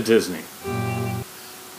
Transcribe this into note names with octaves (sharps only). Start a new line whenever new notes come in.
F#2 A#2 G4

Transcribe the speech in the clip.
Disney.